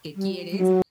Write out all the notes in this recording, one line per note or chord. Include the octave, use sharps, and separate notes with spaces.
G3
G3
F#3